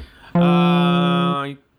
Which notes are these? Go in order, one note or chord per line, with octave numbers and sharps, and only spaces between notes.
F3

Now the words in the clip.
Ah,